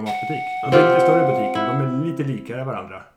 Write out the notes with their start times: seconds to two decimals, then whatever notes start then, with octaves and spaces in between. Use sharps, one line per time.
0.06 F#5
0.72 C4 F4 G4
1.55 E4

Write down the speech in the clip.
matbutik. Och det är lite större butiker och de är lite likare varandra.